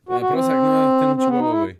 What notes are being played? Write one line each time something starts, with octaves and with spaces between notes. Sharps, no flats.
F#4
F#4
C4
C4
B3
D#4
E4